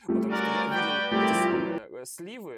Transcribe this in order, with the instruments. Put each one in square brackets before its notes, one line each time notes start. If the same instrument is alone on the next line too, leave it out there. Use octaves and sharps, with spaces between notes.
[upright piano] G3 A3
[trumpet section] C#4 F#4 A#4 D5
F#4 B4 D5 G5
[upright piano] G3 A3 [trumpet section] C4 E4 G4 A#4 D5
[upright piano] F3 G3
E3 F#3